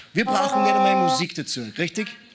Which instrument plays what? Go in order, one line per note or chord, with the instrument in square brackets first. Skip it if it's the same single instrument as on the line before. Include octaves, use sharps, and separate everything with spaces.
[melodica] C4
C#4
C4